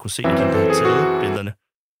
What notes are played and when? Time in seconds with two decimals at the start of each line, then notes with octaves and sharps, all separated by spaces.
0.24 F#2 E3 C4 E5
0.40 C5
0.54 A4
0.70 G#4
0.85 F#4